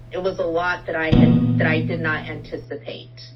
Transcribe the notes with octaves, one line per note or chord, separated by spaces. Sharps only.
A#2 E3 A#3 B3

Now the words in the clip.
it was a lot that I had that I did not anticipate.